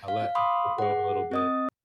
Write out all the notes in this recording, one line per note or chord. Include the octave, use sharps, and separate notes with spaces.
F5
F5 B5 C6 D6 D#6
G#4 F#5
C4 D#5 D#6